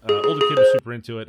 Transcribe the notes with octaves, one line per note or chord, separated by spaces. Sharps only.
G#4
G#4
G#4
C5